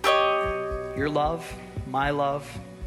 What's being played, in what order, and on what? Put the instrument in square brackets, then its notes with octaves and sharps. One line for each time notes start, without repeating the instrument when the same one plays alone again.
[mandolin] G4 A4 C#5 D#5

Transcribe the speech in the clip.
Your love, my love,